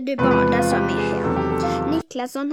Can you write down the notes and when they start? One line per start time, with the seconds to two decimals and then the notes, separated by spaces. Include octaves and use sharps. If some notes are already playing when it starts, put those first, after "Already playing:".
0.18 E2 C3 F3 G#3 B4
0.31 B4
0.58 F4
0.71 G4
0.97 G#4
1.23 E2 C3 D#3 F#3 A4
1.36 G4
1.50 A4
1.63 F4